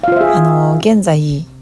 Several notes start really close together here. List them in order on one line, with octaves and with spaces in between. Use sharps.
F5 F4 C5 E5 G#4